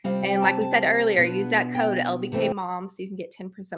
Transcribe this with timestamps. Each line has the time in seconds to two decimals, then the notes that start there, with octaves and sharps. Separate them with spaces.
0.04 C3 G3 C4 F4 F5
0.23 G5
0.42 A5
0.61 A5
1.17 B2 B3 D4 F4
1.75 G5
2.32 C3 E3 A3 C4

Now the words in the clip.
And like we said earlier, use that code LBK Mom so you can get 10%